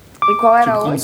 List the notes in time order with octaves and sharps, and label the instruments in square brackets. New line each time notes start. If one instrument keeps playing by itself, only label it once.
[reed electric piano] D6